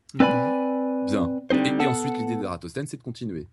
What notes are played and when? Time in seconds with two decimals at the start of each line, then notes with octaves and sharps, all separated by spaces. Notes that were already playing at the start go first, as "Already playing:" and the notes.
0.20 C4 B4 D5 G#5 B5
1.50 D3 G3 C4 D#4 C5
1.80 B3 A4 F#5 A5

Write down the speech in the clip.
Mhm. Bien. Et ensuite, l'idée d'Eratosthène, c'est de continuer.